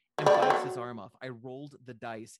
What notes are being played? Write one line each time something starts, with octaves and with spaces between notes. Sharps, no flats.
F#3
G3
F3
C4
F#3